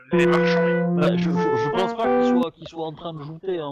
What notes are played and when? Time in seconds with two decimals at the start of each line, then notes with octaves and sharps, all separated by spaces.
0.13 F3 B4
1.36 A4
1.73 A#3
2.04 B3 G4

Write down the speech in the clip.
les marchands, ils vont. Bah, je, je, je pense pas qu'il soit, qu'il soit en train de jouter, hein,